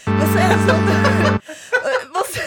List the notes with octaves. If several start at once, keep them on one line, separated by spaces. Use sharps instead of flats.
G2 A3